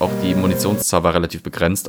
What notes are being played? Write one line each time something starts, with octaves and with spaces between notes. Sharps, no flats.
B2 G3 A#3 D#5
C#5
C5
C#5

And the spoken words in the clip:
auch die Munitionszahl war relativ begrenzt.